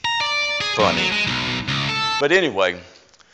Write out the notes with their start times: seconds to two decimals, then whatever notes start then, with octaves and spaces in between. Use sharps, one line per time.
0.05 A#5
0.21 D5
0.61 G#4
0.80 F#2
0.96 F#3
1.12 G#3
1.27 B1
1.68 C#2
1.89 A4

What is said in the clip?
funny. But anyway,